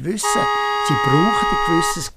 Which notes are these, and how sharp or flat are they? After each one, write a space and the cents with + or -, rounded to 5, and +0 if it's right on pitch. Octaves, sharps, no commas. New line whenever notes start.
G#4 +0 A#5 +30 C#6 +0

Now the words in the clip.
müssen. Sie brauchen ein gewisses